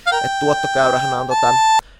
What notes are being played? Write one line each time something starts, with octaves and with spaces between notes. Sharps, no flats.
F5
A#4 G5
A5